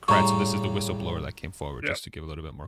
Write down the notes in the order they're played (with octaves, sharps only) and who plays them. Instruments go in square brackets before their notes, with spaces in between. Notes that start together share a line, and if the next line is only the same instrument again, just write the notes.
[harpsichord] A2 C#3 G3 [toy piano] A#5 C#6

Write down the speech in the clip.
cred. So this is the whistleblower that came forward, just to give a little bit more